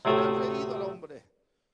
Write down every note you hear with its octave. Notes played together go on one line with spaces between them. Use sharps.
D2 A2 C3 A3